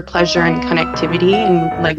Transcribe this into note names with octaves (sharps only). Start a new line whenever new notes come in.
D#4
B3
E6
B1
F3
F#5
G1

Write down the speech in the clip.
pleasure and connectivity and like